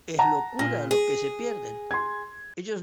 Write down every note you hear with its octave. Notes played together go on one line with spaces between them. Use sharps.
F#5 A5 A#5
A#2 A#6
G#4
C6 G#6